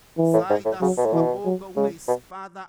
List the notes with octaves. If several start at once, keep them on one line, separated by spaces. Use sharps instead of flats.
E3
A2
G#2
A2
C#3 F#3
B2
A2
B2 E3
F#3
C#3 G#3
B2